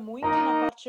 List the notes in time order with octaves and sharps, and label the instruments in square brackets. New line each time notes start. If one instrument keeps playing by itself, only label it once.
[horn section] D#3 A#3 D#4 [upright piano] A#5